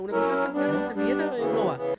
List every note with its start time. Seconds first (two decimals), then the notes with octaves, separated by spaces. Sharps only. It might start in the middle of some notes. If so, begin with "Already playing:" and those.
0.11 F#3 C#4 E4 A#4
0.53 G3 B3 D4
0.94 G3 B3 D4
1.35 D2 C#3 E3 B3
1.76 C#3 E3 B3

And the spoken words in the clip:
una, ¿Cómo se llama esta weá? ¿No? Servilleta eh, nova.